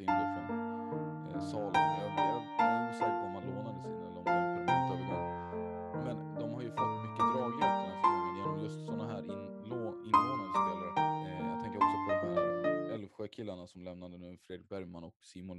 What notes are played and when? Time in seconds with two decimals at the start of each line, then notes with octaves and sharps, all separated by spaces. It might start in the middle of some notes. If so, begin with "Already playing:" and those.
0.08 G2 F5 A5
0.49 A#3
0.92 D#3
1.34 G2
1.74 D#3 G5 A#5
2.16 D4 G5 A#5
2.59 A#3 F5 A5
3.00 F4 F5 A5
3.42 C3
3.84 A3
4.26 F3 F5 A5
4.68 C3 G5 A#5
5.10 F2
5.52 A3
5.94 D#3
6.36 D4
6.77 A2 A#5 D6
7.19 A#3 A#5 D6
7.61 G3 G5 A#5
8.04 F4 A5 C6
8.45 D#3
8.88 A#3
9.29 G3
9.71 F4
10.12 G2 C6 D#6
10.54 G3 A#5 D6
10.97 D#3 G5 A#5
11.39 A#3
11.80 G2 A5 C6
12.09 D#5
12.23 F3
12.36 D5
12.64 D3 D#5